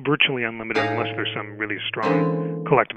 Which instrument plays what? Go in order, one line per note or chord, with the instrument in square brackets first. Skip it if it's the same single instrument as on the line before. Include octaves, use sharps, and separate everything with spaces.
[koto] A2 D#4 G#4 F5 A#5
D3 E3 G#3 A#3 C4 C#4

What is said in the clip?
virtually unlimited unless there's some really strong collective